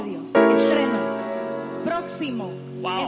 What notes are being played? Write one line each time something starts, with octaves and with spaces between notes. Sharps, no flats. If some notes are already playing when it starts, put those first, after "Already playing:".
A3 C#4 E4 G4 A#4 C#5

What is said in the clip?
de Dios. Estreno. Próximo. Wow.